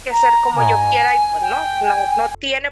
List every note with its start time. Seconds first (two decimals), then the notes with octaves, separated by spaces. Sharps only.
0.12 A#5
0.56 G#5
1.41 G5
1.85 G#5
1.98 G5
2.11 G#5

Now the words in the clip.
que ser como yo quiera y pues no, no, no tiene